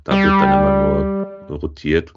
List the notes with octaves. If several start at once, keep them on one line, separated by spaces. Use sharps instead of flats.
G3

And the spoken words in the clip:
da wird dann immer nur rotiert